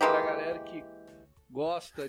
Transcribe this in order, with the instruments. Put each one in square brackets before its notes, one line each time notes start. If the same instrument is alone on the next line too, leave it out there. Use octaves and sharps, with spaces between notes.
[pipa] E3 G#3 A#3 G4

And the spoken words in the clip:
pra galera que gosta